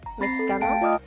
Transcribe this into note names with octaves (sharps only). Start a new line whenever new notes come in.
A#5
C4 B5 A6 A#6 C7
A4
A3 F5 G5 A5 A6 D7
F4 D5 D#5 D6 D#6 F6